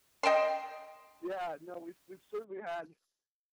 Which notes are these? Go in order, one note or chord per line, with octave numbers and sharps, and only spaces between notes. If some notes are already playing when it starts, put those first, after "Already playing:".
D#5 G5 A5 C6